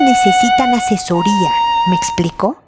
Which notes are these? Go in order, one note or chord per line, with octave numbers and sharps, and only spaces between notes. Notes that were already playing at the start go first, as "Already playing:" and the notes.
Already playing: F#5
A#5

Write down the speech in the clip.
necesitan asesoría. ¿Me explico?